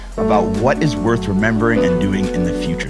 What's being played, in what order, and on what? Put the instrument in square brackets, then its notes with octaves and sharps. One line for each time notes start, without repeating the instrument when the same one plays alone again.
[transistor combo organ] F#3 [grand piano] A3 A4
[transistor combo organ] F#2
F#4
D4
F#3
F#2
F#4
D4
[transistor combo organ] F#3 [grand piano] B3 B4
[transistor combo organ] F#2
F#4
D4
F#3